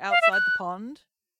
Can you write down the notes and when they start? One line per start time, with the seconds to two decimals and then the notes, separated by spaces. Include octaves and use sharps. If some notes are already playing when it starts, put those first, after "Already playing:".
0.11 F5
0.22 E5
0.33 F#6